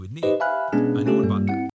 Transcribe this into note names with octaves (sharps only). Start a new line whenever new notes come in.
D#4 G4 B4 C5 D#5
E5 F5 G#5 B5 F6 F#6
B2 G#3 B3 C#4 D4 G#4
A3 C#4 F4 G4 A4
G2 G3 A#3
C4 E4 F#5 C#7